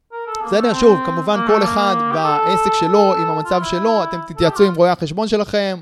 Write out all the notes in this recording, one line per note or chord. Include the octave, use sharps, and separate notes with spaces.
A#4
A4
A#3
A3
C4
A#3
A3
A#3
G4
A4
A4
F4
E4
A4
G4
F4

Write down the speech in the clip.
בסדר? שוב, כמובן כל אחד בעסק שלו, עם המצב שלו, אתם תתייעצו עם רואי החשבון שלכם,